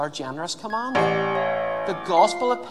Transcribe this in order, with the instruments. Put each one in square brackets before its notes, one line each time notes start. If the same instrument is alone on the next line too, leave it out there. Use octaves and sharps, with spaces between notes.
[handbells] G#6
[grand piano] A1 [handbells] G4 D5 F#5
[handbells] C#5 E5 F5
D6
F4 F5 C7